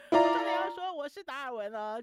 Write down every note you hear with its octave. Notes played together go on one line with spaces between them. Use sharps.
E4 F4 D5 A#5